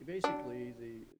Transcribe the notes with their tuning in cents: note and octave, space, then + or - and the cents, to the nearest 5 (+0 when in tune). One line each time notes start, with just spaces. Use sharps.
F#3 +40 D4 +0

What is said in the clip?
basically the